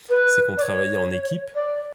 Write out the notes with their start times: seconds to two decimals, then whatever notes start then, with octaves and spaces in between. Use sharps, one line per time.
0.09 B4
0.57 D5
0.61 C#5
1.55 D5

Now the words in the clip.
c'est qu'on travaillait en équipe,